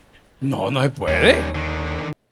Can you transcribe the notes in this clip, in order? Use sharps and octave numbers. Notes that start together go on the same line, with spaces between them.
D#2 G3 C#4
D3 D#3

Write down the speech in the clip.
no, no se puede.